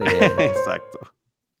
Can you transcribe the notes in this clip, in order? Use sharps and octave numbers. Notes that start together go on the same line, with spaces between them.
A#4
C5
C#5
C5